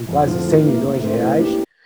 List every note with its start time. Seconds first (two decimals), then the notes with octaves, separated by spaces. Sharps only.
0.09 F2
0.26 D3 F3 C4 F4
0.46 A2
0.63 E3 A#3 E4
0.82 D3
1.00 A3 C4
1.19 E3
1.38 A#3 D4 G4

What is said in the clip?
em quase 100 milhões de reais,